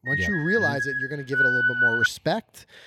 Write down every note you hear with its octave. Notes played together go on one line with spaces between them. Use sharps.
A#6
G#6
F#6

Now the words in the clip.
Once Yeah. you realize it, you're going to give it a little bit more respect.